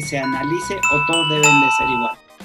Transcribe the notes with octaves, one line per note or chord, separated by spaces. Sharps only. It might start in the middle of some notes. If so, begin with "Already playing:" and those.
Already playing: C#7
B5 F#6
B5 E6 E7
F#7
A5 E6 E7